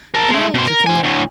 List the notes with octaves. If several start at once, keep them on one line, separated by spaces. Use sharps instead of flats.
A#4 A5
G#3 A3
B2 C5
A#4
C5 G#5
D2 A2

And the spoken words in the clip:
とりあえず、この